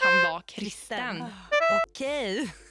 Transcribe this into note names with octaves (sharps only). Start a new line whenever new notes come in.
C5
D5
E5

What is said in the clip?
han var kristen. Okej.